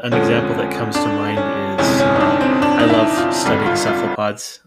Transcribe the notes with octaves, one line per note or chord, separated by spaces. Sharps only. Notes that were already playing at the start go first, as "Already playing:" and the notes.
F2 D3 F3 G#3 C#4
D4
C#4
G1 F2 C3 E3 G#3 C#4
C#4
D#4
D4
C4
D4
D#4
E4
F4
G#1 G2 D3 G3
F4
F4